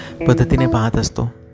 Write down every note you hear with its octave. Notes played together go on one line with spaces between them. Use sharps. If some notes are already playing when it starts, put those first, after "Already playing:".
E3
E4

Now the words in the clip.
पद्धतीने पाहत असतो.